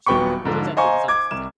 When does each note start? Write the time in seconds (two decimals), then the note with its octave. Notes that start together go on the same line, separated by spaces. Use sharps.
0.06 D#1 F#3 B3 G5 B5 C#6
0.45 G#2 D3 F3
0.77 C5 D#5 F5 G#5 A#5 C#6
1.08 D6 G#6
1.31 C2 E7